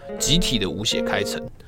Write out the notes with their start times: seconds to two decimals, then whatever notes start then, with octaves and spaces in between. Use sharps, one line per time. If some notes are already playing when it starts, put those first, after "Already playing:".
Already playing: C#5 F5
0.09 G#3
0.18 A3 B4
0.43 E5
0.67 B4
0.91 A#3 C5
1.16 G#4